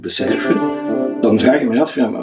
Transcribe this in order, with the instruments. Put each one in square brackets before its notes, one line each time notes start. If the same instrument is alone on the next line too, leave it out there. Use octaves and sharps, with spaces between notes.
[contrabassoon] C3
[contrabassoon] A2 [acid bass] D4
[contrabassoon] C3
D3
A2
C3
F2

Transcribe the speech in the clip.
becijferen, dan vraag ik me af,